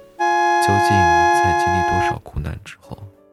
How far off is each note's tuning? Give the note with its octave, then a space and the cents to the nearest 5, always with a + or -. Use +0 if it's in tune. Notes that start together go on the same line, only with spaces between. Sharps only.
F4 +0 G#5 +20